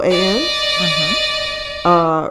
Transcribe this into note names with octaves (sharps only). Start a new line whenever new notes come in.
D5 D#5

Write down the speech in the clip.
A N. Mm-hmm. Uh,